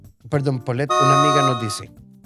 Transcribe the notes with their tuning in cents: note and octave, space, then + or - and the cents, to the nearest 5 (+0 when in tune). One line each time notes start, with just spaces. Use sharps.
F#4 -25 D#5 +0 D#6 +15